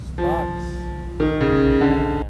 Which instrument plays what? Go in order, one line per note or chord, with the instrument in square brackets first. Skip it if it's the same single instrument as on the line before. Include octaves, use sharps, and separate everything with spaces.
[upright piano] F3
D#3
C#3
D3